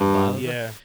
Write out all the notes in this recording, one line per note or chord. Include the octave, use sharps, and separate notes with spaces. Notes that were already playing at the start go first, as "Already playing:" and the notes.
Already playing: G2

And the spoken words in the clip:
above, Yeah.